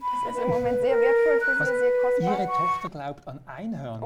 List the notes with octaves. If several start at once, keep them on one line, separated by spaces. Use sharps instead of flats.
B5
B4
A#4
F#6
B4
F#5
C#6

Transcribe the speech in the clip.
Das ist im Moment sehr wertvoul für sie, Was? sehr kostbar. Ihre Tochter glaubt an Einhörner?